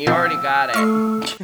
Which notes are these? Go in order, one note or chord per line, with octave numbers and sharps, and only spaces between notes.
B2 F3 C4 E6
A3 F4 C#6 C7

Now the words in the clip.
You already got it.